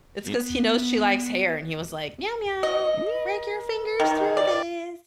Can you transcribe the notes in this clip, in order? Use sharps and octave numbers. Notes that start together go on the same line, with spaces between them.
B3
D#5
D#3
D5